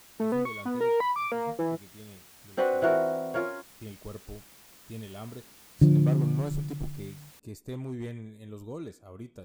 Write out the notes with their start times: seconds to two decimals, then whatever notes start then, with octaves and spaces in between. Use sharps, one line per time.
0.20 A3
0.32 B3
0.45 C#6
0.65 B3
0.81 A#4
1.00 B5
1.16 D6
1.32 A#3
1.59 E3
2.57 C4 D4 F#4 B4
2.82 E3 E4 F#4 A#4
3.34 C#4 F4 A#4 C#5
5.81 D3 F3